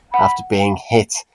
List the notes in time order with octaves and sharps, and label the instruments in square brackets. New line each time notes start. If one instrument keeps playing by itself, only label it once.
[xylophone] F#5 [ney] B5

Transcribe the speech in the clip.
after being hit